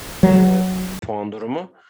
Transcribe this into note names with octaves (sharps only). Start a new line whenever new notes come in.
F#3